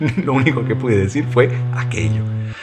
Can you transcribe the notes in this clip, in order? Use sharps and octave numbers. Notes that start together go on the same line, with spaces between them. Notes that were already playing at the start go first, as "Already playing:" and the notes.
C3
B2
A2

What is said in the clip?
lo único que pude decir fue aquello.